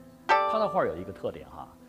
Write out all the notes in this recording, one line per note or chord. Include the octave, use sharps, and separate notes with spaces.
G4 A4 D5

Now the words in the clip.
他的画有一个特点哈，